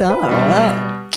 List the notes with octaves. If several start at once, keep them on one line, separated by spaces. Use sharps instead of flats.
B4
B2 G3